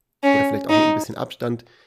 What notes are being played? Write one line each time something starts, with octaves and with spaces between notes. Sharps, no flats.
C#4
D#4